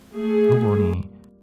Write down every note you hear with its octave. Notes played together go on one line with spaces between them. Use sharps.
A3 G#4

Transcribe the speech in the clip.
如果你